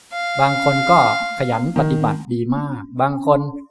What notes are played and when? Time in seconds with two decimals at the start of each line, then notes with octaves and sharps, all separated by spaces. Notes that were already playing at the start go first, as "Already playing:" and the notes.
0.13 F5
1.76 D#3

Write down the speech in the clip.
บางคนก็ขยันปฏิบัติดีมาก บางคน